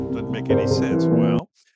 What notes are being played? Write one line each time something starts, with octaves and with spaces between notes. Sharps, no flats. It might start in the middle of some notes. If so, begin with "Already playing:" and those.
Already playing: C2
C3
C3
C2 A#4 C5
C2
E3
A#2